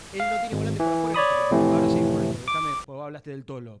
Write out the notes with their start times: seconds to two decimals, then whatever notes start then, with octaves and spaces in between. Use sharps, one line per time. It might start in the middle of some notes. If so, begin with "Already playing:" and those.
0.20 F5
0.52 G#1
0.80 E3
1.14 C#5 D5 B5 D#6
1.51 F2 A2 C3 E3
2.48 D6